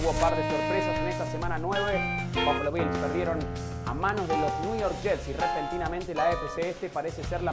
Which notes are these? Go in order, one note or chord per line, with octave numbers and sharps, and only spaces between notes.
D#4
G#4
B2 F3 G5
C4 F4 A4 A#4
G#4
F2
G4 A#4
F4 A4 F5 G#5
B4 D5 D#5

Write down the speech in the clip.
Hubo par de sorpresas en esta semana 9. Buffalo Bills perdieron a manos de los New York Jets y repentinamente la AFC este parece ser la